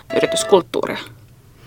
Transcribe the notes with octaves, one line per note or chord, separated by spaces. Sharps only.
C#5 E5
E5
A4 D6